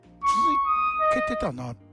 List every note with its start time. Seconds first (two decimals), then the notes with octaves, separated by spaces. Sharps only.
0.23 C#6
0.66 D#6
1.01 D#5